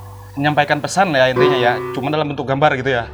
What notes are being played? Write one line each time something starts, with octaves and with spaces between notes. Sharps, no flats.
C3 F#4 B4 C#6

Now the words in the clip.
Menyampaikan pesan ya intinya ya, cuma dalam bentuk gambar gitu ya.